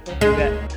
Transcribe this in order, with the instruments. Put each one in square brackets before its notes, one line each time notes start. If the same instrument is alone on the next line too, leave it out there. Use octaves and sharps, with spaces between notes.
[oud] G#3